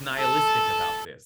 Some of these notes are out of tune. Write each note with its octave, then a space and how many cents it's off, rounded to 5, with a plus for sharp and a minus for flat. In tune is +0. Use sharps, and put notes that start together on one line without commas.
A4 -10